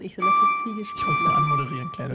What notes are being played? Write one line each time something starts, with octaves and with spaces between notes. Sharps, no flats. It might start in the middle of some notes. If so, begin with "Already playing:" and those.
D6
D6